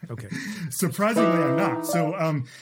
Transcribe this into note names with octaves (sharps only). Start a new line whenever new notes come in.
E3 D#4 E4 B4 E5 D6
D5 F5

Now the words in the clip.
Okay. Surprisingly, I'm not. So, um,